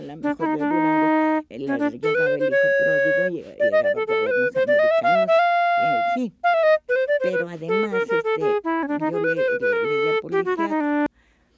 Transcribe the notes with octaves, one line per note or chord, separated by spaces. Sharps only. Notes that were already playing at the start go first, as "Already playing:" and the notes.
D4
E4
D#4
D4
D#4
C#4
D4
A4
B4
C5
C5
C#5
D5
D#5
D5
A4
A4
C5
B4
C5
D5
D#5
E5
F5
E5
E5
F5
F5
E5
D#5
B4
C5
D5
C5
B4
A4
A#4
A#4
A4
G#4
E4
C#4
D4
D#4
G#4
B4
C5
B4
B4
A#4
A4
G4
F#4
E4
D#4
D4